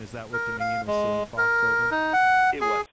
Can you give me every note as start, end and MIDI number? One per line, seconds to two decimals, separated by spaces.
0.33 0.57 70
0.60 0.81 77
0.87 1.23 56
1.38 1.90 70
1.91 2.13 63
2.13 2.50 78
2.61 2.81 68